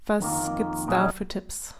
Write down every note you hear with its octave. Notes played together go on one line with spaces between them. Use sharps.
F2 D#3 A#3
A#2 G#3 C#4 D#4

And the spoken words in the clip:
Was gibt es da für Tipps?